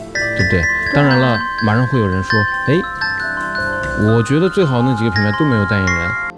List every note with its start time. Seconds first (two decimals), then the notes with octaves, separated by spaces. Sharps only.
0.15 G6 A6 B6
0.33 G6
0.39 A6 B6
0.51 C6
0.63 A6 B6
0.69 C6
0.86 G6 G#6
1.05 C6
1.11 G6
1.23 C6
1.34 G6
1.41 C6
1.58 G6 G#6
1.76 G6
1.94 C6
2.12 G6
2.30 C6 G6 A6
2.48 C6
2.66 G6
2.84 E6
3.01 A5 G6 A6
3.20 F#6
3.37 C6
3.55 F#6
3.73 C6
3.91 F#6
4.08 D#6
4.26 F#6
4.45 F6
4.63 C6
4.80 G#5
4.98 F6
5.16 G#5 G#6 A#6
5.34 C6
5.52 F6
5.69 F6
5.87 C#6 A#6 C7
6.05 F6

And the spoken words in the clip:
对不对？当然了，马上会有人说，哎，我觉得最好那几个品牌都没有代言人，